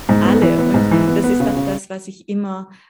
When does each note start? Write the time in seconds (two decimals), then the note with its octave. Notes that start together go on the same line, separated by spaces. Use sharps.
0.09 G#2
0.25 B3
0.42 E3
0.58 B3
0.74 G#2
0.91 E3
1.08 B3
1.24 B3
1.40 C#3
1.57 C#3